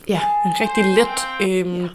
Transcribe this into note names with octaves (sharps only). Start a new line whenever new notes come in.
G#4 A5
C5
C4 F5 G5